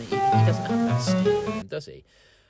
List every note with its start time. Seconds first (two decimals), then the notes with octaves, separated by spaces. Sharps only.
0.12 G4
0.32 A2
0.46 F#2
0.69 A#3
0.89 B2
1.07 F#3
1.25 G#4
1.46 A3